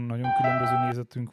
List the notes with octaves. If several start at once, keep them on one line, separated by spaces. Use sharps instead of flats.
G5
E5
G5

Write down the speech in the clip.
nagyon különböző nézetünk